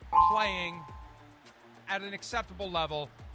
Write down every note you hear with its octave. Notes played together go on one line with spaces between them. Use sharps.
G#5 A5 B5 C6